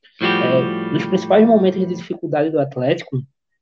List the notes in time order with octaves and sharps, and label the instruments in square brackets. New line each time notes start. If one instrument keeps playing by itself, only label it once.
[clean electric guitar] A2 F3 G3 F#4 G4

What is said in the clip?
É, nos principais momentos de dificuldade do Atlético,